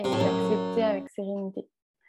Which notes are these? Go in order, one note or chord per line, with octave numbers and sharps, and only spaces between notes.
C3
A2
F#2